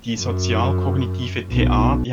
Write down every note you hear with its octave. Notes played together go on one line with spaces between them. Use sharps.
F#2
B1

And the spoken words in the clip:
die sozial-kognitive TA, die